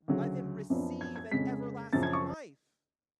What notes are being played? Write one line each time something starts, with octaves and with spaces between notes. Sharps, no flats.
D2 C#3 F#3
F#2 F3 B3 D4
G#6
G#6
F2 C#3 G#3 B6
F#2 C#3 F3 A6
G#6
C#6